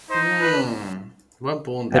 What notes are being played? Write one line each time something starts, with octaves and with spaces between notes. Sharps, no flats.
D#4 C5
B4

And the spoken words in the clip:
Mm, buen punto.